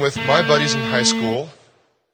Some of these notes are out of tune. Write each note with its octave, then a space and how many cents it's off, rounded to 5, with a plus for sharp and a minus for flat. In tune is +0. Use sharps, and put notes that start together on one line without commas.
A3 +45